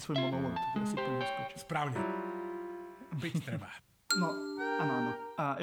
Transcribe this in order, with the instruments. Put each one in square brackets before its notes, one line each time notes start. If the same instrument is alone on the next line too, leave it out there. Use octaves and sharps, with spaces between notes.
[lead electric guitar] F4 E5
F2
A5
G#3
G4 C5
C#5 G5
[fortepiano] F#3 G3 E4 [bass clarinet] F4
[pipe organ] D4 G4 [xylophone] F6
[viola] A#4 [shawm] G5